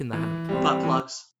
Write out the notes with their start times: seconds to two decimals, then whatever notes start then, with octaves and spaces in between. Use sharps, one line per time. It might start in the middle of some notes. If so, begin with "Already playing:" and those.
0.13 E3
0.49 G3 C4
0.83 E3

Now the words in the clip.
in the hamper. butt plugs.